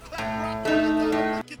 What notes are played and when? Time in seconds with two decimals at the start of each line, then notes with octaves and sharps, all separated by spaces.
0.18 A2
0.65 A3 D#4
1.12 A2